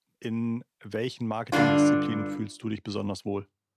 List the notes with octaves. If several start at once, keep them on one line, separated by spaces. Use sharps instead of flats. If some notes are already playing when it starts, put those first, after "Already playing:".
G2 B2 D3 D4 F4